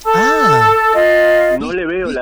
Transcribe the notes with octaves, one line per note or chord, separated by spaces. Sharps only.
A4 A5 E6
F4 D#5